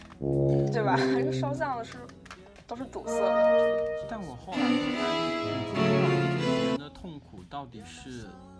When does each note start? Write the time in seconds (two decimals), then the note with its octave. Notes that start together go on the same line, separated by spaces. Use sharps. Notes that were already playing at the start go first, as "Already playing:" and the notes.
0.21 C#2
0.84 C3
3.06 A#3 D#5
4.52 B3 C4 D4
4.92 E4 G#4
5.43 G#2
5.73 C#3 F#3 A3
6.03 F3 F4
6.40 A3 C4 B4